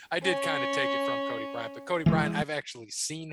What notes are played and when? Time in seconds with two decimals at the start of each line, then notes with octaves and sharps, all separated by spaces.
0.23 C#4
2.06 E3 G#3